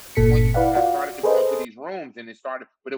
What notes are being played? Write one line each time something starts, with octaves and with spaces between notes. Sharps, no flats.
G1 A#2 A4 B6 C#7
E4 B4 D5 F5 F#5
F4 F#4 D5 F5 F#5
G#4 A4 B4 C5 D#5